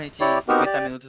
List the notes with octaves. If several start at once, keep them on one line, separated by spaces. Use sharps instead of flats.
E4 G4 C#5 D5
B3 C4 D#4 F#4 G4 A#4
G4 D5